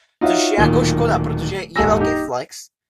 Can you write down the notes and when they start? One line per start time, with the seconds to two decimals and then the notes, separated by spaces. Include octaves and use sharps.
0.21 D#4 F4 F#4 C#5 E5
0.58 D1 A#2 D#3 G7
1.76 D#1 G#2 A4 G#5 E6 A#6
2.00 D#4 G4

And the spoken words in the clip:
Což je jako škoda, protože je velký flex